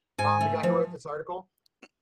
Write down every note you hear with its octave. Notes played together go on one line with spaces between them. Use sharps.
G#2 G#5
A3
F3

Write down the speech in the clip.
Um, the guy who wrote this article.